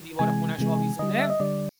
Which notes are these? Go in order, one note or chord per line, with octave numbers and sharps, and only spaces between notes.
C3 E3 G#3 G#5
C3 E3 G#3
D3 G3 D#5
E5
D#5
D3 G3 D5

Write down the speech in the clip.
دیوار خونش آویزونه.